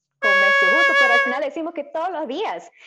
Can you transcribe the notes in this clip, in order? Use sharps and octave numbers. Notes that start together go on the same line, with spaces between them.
C#5